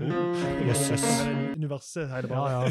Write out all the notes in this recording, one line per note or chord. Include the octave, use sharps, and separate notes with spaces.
F3
C#3
C#3
A#3
C#3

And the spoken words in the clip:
Oh, Jøsses. Hele universet hele bare Ja, ja.